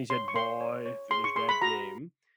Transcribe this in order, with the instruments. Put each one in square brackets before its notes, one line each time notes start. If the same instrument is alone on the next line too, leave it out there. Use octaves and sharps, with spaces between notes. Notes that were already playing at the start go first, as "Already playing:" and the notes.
[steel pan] C#5 C6
C#6
C#5 C6
C#5
C#5
G#4 C6
C#6
G#4 C6
B5
F#4 A#5